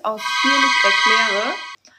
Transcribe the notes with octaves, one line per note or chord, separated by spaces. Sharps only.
B5 C#6 D#6 G6 B6 C7